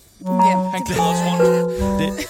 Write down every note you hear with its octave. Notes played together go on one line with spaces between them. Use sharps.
F#3
A#5
F3 A4 G#5
F#4 B4
G3